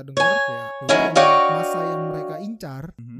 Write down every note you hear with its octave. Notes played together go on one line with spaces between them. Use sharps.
C#5 G#5
D#3 F#3 C#4 E4
D4 F#4 C#5 D#5 F5 G5